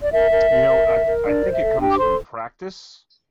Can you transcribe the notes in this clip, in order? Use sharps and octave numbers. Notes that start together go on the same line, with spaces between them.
D5
A#4 E5
A#4
A#4
A#4
A#4
A#4
D4 D5
C5
E5
A4
D4 G4 G5
D6
A4 C5 C6